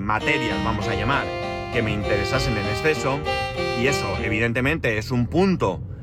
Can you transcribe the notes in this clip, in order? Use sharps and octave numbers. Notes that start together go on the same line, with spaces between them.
A#3 D#4
G3
D#3 F4
C3
G3
C3
F3 G4
C#3
G#3
A#2
C4 G4
F3 G4
G3 G4
A#2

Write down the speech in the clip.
materias, vamos a llamar, que me interesasen en exceso, y eso, evidentemente, es un punto